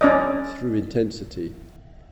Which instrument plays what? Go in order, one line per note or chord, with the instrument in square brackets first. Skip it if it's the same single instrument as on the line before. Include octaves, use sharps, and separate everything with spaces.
[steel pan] C#4 D5 D#5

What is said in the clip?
through intensity,